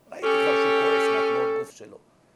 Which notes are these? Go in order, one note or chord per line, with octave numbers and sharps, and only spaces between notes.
C#4 G4 A4